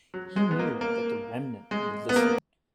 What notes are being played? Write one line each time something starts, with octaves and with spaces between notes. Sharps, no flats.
F#3
G#3
B3
A#3
A#3
G#3
B3
A#3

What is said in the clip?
He knew that the remnant would listen,